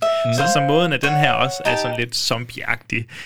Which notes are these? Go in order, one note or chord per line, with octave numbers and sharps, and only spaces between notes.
E5
C5 F5 C6
C#5 F#5
D#4 G4 G5 A5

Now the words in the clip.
Mm-hmm. Så, så måden, at den her også er sådan lidt zombie-agtig,